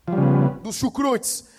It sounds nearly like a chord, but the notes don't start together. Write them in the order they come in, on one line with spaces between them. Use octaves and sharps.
F3 G3 C#3 B3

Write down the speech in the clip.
dos chucrutes.